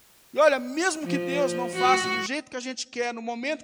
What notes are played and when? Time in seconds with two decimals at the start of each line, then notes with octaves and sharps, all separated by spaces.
1.03 F3
1.75 F#4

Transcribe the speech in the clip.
E olha, mesmo que Deus não faça do jeito que a gente quer, no momento